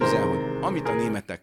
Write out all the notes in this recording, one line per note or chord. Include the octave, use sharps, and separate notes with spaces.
E2 C3 D#3 G#3 A#4 C5
G#4 A#4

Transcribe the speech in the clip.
üzen, hogy amit a németek